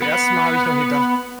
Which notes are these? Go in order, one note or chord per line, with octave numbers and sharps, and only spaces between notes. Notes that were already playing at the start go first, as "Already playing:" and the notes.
B3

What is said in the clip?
erste Mal habe ich noch gedacht,